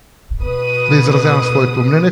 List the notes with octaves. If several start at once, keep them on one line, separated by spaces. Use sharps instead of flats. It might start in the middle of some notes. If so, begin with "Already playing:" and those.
B2 B4 D#6